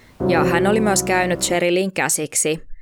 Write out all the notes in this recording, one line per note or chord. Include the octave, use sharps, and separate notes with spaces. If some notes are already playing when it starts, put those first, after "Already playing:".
C2 C3 F#3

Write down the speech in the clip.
ja hän oli myös käynyt Sherilyn käsiksi